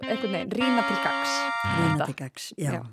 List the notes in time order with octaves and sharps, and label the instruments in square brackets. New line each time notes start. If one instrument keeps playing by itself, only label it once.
[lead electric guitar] C4
[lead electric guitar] C#4 [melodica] F5 A#5 D6
[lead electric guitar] G2 C3